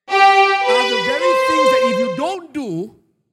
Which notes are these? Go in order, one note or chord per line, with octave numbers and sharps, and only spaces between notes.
G4
B4
C5